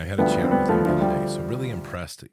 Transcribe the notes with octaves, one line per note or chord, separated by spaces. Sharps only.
D2 D3 F3 G3 B3
C4
G3 B3
F3 A3
D2 D3 F3
G3